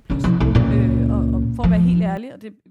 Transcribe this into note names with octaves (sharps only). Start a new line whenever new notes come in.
C#2 C#3
C2 F3
C2 A3
C#2 A#2
F3